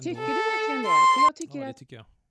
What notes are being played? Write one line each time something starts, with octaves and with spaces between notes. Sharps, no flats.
A4
C6